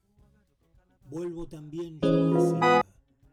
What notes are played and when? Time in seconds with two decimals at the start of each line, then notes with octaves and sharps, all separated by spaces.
2.03 E3 G#3 C#4 C5
2.32 F4 B4 F5
2.62 B3 G#5 B5 D#6